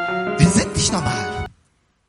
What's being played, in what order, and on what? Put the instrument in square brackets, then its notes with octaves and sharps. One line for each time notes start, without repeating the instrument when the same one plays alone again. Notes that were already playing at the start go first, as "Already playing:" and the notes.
Already playing: [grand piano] F3 [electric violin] F5
[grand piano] F#3
G#3
G3
G#3
A3
[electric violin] F#5
[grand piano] G#3